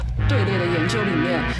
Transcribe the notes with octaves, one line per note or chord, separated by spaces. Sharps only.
G#2 B2 D#3
A#2 C#3 E3
B2
A#2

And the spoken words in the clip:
队列的研究里面